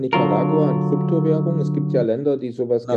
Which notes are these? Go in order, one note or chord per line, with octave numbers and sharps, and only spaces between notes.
D3 F#3 F4 A#4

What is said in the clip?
Nicaragua an Kryptowährung? Es gibt ja Länder, die sowas ja.